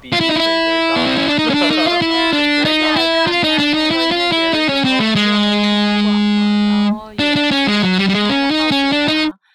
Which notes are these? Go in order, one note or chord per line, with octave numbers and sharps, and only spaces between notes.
F4
E4
D#4
E4
B3
C4
C#4
D4
D#4
C#4
D4
D#4
F4
E4
D4
D#4
E4
F4
D#4
D4
D#4
E4
F4
E4
D#4
C#4
C4
A3
G#3
D4
D4
C#4
G#3
F#3
G3
G3
G#3
C#4
D#4
C#4
D4
D#4